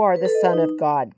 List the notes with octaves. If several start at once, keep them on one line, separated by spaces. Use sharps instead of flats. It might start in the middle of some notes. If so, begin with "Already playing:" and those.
B4
A4
D#5
B4
D#4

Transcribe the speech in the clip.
are the Son of God,